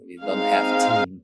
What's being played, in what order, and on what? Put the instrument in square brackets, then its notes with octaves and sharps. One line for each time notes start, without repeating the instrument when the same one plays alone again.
[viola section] G#3 C4 D#4 F5